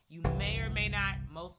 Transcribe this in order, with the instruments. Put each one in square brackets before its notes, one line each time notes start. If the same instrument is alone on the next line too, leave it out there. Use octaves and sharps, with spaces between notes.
[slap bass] G1 C2 E3